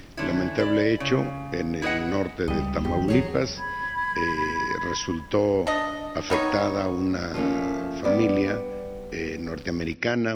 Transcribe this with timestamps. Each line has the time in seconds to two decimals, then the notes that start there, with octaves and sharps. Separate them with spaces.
0.17 D3 E3 C#4 E4
0.58 E4 D5
1.00 C#3
1.82 E4 G#4 B4 D#5 F#5
2.48 C#2 G3 D#5
2.85 G1 E2 G4
3.08 F#3 G#4 C#5
3.58 B5 G#6
5.67 D4 D#5
6.30 D#3 B3 D#4 C#5
7.34 F3 G3 A3 A#3 C#4
8.04 G3 B3 D5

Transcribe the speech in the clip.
lamentable hecho en el norte de Tamaulipas eh, resultó afectada una familia eh, norteamericana,